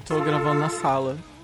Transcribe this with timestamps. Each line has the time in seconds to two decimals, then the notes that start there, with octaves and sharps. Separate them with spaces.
0.11 F4 A4